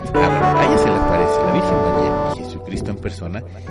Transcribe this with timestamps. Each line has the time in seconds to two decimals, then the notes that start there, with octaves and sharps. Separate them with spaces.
0.14 D3 B4
0.28 G#4
0.40 D2 F#4
0.54 E4
0.66 A3 D4
0.92 D3
1.17 A3
1.43 F#3
1.69 A3
1.94 D3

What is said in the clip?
Ah, bueno, a ella se le aparece la Virgen María y Jesucristo en persona